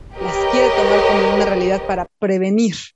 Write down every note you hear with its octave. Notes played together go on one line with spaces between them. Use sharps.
G4 A#4 B4 C#5 D#5